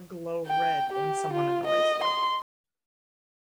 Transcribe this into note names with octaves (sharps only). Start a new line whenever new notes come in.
G5
G4
F4
D#5
C6